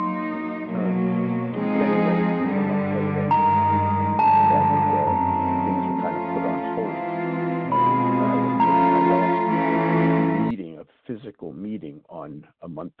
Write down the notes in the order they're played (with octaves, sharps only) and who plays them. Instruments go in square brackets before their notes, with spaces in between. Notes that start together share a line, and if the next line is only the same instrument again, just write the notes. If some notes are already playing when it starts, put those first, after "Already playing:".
Already playing: [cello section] F#3 A#3 D#4 [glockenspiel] C6
[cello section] B2 F#3 A#3
F3 G#3 C4 D#4 G#4
G2 D3 G3
[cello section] G2 D#3 G#3 [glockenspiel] A#5
[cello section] G2 D3 F3 G#3 [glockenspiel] A5
[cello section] F#2 D#3 F#3 A3 C4 [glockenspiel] A#5
[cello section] F3 A3 C#4 F4
E3 G#3 C4 F4
[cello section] B2 G#3 C4 F4 G#4 [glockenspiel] B5
[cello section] F3 A3 C#4 F4 [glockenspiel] A#5
[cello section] E3 A3 C#4 F4